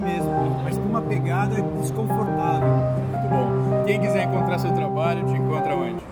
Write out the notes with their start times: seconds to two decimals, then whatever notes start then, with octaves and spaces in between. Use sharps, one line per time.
0.02 G3 G5
0.20 D#3
0.32 G5
0.37 C3 G#5
0.54 C3
0.71 G3
0.89 D#3
1.06 C3
1.24 C3
1.41 G3
1.58 D#3
1.75 C3
1.93 C3
2.10 G3 G#5
2.27 D#3 G5
2.45 C3 G5
2.61 C3 D#5
2.79 C3 D#5
2.97 G3
3.13 C3 F5
3.31 G3 G#5
3.48 C3
3.66 G3
3.72 D#5
3.83 C3
3.95 D#5
4.00 G3
4.06 D#5
4.18 C3 F5
4.35 G3
4.41 G#5
4.52 C3
4.64 G5
4.70 G3
4.87 C3
5.04 G3
5.22 C3
5.39 G3
5.56 C#3 G5
5.74 F3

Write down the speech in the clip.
mesmo, mas com uma pegada desconfortável. muito bom. Quem quiser encontrar seu trabalho, te encontra onde?